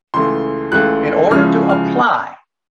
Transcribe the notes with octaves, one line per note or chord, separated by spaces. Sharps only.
C#2 C#3 E3 A3 C6
C#2 C#3 E3 A3 F#6
C#3 F3 G#3 C#4 E4 F6
F6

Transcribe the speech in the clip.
In order to apply